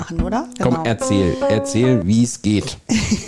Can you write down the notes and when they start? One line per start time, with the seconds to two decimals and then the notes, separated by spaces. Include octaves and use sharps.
0.19 B3
1.01 C4
1.41 C#4
1.83 D4